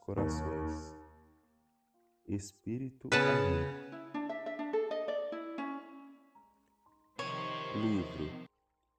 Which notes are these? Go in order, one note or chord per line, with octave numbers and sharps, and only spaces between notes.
D#2
C#3 B3 B4 F#5 A5
E4
D4
E5
E5
D4
A4
D#5
D5
E4
C#4
C3 D#3 F3 C5 C#5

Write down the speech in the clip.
corações. Espírito amigo. Livro